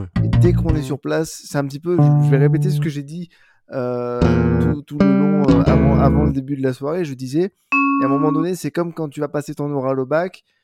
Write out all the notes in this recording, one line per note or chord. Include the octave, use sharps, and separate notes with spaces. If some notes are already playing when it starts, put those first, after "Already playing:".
A1
A#2
A#1
C3
D3
E2 A#2
G3
G#1 C#2 E3 C#4
D2 C#3 E3 A3
C#4